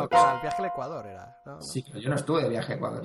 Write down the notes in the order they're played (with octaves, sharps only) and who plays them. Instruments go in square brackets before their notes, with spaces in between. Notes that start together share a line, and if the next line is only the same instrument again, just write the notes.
[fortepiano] B4 F5 A#5 C6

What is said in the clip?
no, que era el viaje al Ecuador, era. Sí, pero yo no estuve de viaje a Ecuador.